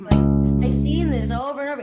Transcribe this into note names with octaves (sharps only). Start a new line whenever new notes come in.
C#2